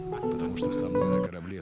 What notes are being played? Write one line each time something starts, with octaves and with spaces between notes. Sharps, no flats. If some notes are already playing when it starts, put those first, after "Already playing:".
Already playing: E3 F#4
G#4
B3 A4
D4 B4
B4
F#3 C#5